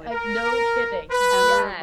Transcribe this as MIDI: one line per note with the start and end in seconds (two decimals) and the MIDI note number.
0.12 1.02 70
1.10 1.61 71